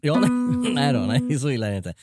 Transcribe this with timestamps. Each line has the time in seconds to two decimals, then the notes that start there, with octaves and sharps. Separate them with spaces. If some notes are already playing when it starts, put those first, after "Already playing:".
0.14 B3